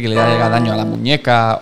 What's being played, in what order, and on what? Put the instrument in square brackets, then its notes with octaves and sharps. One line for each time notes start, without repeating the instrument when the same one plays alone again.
[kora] E3 E4 D5 E5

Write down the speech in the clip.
que le haga daño a la muñeca